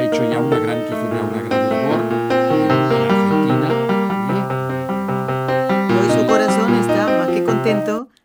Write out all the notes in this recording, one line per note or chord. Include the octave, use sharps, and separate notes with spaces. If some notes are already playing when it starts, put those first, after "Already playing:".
Already playing: D#4
A#3
D#3
A4
D#4
A3
A#2
A#2
C4
A3
A#2
A#2
C4
D#3
C3
A#3
G3
D#3
C3
A#3
G3
G3
C3
C3
C4
G3
C3
C3
C4
G3
A#2
D#4
C4
G3
A#2
D#4
C4
F3
C3
D#4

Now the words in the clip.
hecho ya una gran, que hizo ya una gran labor en, en Argentina. ¿eh? Y hoy su corazón está más que contento